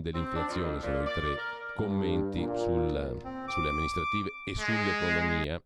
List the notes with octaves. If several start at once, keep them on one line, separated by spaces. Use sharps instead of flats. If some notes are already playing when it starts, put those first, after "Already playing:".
C4
D4
F2
A#2
D5
A#4
G2
A#2
C4
D6
G#3